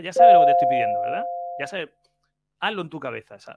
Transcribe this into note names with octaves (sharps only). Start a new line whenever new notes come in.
C5 F5